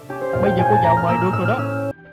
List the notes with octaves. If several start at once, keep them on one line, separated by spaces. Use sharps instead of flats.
C#4 G4
C5
A#2 F5
G5
A2 G#5
A5
A2 A#5
F6
A#3 E6
F6
A2 E6
F6
C#4 E6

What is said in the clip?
Bây giờ cô vào mời được rồi đó.